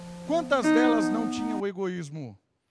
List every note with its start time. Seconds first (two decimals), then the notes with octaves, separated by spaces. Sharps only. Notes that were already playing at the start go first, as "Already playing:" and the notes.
Already playing: F3
0.27 B3
0.64 F3 D#4
1.00 B3
1.36 D#4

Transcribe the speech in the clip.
Quantas delas não tinham o egoísmo?